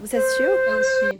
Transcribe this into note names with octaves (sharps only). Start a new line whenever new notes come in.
C5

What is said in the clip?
Você assistiu? Eu assisti.